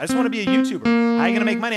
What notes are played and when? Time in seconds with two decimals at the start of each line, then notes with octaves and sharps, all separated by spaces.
0.09 C4
0.47 C4
0.85 A#3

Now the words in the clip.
I just want to be a YouTuber. How are you going to make money?